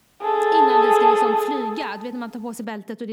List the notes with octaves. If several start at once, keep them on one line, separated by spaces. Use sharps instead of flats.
G#4 A4